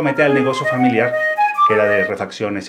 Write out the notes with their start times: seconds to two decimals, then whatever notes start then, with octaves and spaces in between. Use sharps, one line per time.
0.01 A#4
0.15 F6
0.27 G#4
0.50 C6
0.64 D#5
0.76 F#5
0.97 D#5
1.11 D#5
1.36 G#5
1.55 D6
1.69 A4
1.83 D#5